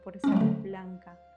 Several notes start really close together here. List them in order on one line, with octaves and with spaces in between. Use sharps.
C#4 G#3 F#3 A3 D3